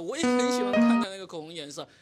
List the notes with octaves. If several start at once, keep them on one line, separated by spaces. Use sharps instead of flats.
B3
A#3 D#5 D#6